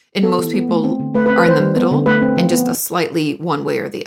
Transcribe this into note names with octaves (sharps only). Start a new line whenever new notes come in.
B3 A4
E3
B3
A3
C4
D3
A3 B4
B4
C4
B4
F3 C5
G3
B3
D3
A3 B4
C4
F3
B3